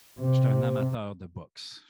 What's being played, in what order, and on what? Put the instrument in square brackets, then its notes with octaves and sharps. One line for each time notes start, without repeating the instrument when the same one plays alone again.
[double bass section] C3